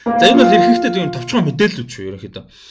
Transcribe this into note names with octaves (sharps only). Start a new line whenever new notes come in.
A#3
F4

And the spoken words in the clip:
за энэ бол эрхэхтэй юм товчхон мэдээлэл үү ерөнхийдөө.